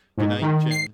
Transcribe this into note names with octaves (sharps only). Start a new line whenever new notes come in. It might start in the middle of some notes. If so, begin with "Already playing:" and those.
G#2
D#3
C7